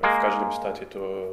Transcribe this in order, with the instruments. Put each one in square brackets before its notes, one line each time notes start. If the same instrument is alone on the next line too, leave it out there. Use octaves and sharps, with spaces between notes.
[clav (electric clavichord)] G#3 A#3